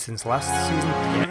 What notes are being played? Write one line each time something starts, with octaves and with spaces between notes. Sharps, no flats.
F2 C#3 F3 F#5 G#5
A#2 F3 G#3 C#4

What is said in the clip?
since last season. Been an